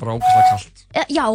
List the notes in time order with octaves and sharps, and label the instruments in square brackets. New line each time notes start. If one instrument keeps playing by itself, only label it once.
[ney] F#5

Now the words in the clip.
bara ógeðslega kallt. Eh, Já,